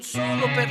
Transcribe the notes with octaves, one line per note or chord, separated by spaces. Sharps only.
B2
C#3